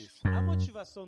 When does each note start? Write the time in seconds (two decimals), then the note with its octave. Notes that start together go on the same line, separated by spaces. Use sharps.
0.25 F#2